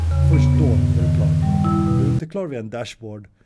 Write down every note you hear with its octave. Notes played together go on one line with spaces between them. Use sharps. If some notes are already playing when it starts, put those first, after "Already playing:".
Already playing: E2
C#3
B3
G2
D#3
D#3
D#3
G3
E4
B2